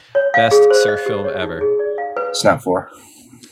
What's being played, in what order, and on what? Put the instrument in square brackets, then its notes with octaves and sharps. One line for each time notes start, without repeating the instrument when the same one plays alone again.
[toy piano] C#5
F5
G#4
C5
D#5
G4
C#5
D#4
G#4
D5
F5
B4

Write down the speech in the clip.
Best surf film ever? Snap Four.